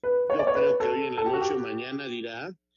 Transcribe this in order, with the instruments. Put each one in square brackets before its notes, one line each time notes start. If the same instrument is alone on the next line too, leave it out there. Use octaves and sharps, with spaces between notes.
[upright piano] B4
C#5
D5
C#5
B4
A4
A4
G4
F#4
G4